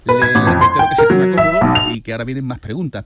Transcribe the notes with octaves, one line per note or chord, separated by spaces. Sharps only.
B4
G#6
A1
F2
C6
G5
A#4
F#3
E5
B1
F7